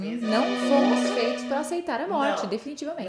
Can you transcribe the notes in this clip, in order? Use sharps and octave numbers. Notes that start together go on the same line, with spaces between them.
B3 D5 D#5